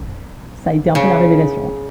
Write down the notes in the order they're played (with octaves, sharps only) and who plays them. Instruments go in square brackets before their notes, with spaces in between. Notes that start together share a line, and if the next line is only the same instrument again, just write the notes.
[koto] C#3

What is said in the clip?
ça a été un peu la révélation.